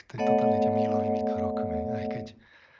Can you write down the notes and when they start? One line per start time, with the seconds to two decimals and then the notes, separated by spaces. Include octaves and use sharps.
0.18 A3 B3 A4 C#5 D#5 F#5